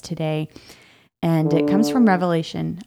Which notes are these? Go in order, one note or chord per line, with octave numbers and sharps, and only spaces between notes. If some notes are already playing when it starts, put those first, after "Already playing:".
D3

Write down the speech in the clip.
today and it comes from revelation